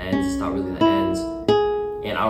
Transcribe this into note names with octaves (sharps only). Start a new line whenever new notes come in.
C#4
E4
G#4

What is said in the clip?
end. It's not really the ends. And I